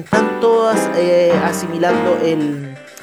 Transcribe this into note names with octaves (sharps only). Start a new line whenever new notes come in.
G3 B3 D4 F#4 A4
E3 G3 C4 D#4 G#4
F#2 D#3 G3
G#2 F3 A#3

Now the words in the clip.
Están todas eh, asimilando el,